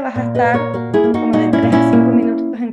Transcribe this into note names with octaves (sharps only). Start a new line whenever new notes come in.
A#2
B4 D#5
A#2
A#4 C#5
A#3 F#4 A#4
E4 G#4
A#3
D#4 F#4
A#2 D#4 F#4
C#4 E4
A#2
C#4 E4
A#3
A#3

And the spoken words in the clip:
vas a estar como de 3 a 5 minutos en